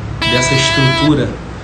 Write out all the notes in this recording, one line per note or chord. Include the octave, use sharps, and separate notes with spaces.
E4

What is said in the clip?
dessa estrutura